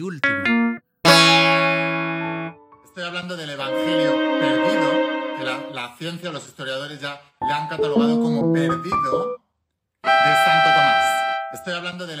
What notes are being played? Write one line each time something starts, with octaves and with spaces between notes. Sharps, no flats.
C#4
A#3 F4
E3 C#4
C#4 D#4 C5
A5
A4
A#3
E3
D#6
D6
B4
E5 G5